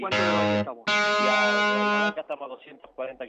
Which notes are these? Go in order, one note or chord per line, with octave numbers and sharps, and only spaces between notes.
G#2
G#3